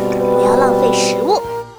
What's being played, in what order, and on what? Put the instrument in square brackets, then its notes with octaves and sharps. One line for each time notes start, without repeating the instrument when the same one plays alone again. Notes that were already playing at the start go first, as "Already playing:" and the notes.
Already playing: [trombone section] B2 G3 C4
B4
A#4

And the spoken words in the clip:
不要浪费食物。